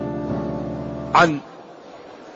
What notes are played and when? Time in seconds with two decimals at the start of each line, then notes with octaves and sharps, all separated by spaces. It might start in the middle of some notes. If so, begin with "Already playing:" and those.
Already playing: D2 C3 F3 G#3 D4
0.28 D2 C3 F3 G#3 C#4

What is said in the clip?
عن